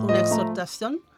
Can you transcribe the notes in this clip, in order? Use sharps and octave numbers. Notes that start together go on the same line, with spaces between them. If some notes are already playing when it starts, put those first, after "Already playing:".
Already playing: A2
F3 D#5
A3 A#5